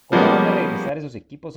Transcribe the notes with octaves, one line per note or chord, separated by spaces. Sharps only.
F3 G3 G#3 A#3 B3 C#4